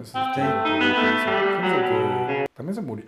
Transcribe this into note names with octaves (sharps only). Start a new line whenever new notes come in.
C4
A3
D#4
B3
A3
G3
F#3
B2
C#3